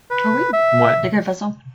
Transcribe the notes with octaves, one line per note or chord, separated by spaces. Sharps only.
B4
E5